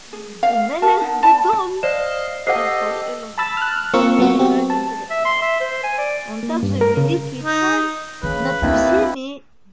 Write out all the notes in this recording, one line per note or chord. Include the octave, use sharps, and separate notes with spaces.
G#4
F5
A#4 A5
D#4 F#5
D5 A5 B5
C5 D5 D#5 F5 E7
G4 A4 C5 D#5 F#5 C7
A5 B5 E6 A6
F6 F#6
A#3 C4 F4 A#4 C#6 E6
F#3 B3 C4 F#4
C4 G4
A5
E5
C6
E5
C5
G#5
D5
A#3
G2
A#4
C#3
D#4
C#3 E3 B4
D#2 C4 D4 E4